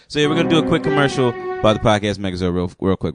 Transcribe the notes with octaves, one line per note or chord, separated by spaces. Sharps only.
B2 G3 C4 F#4
G4
F#4
F#4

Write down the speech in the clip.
So yeah, we're gonna do a quick commercial about the podcast Megazord real, real quick.